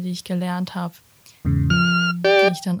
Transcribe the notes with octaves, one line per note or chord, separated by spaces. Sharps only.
E2 G#2 C#3
F3 F6
G4 D5 G5